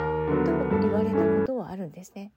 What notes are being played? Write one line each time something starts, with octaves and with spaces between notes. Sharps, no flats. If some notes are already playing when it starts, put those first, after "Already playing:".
Already playing: D#2 A#4
D3 F#3 B3
G2 A4
E3 A3 C#4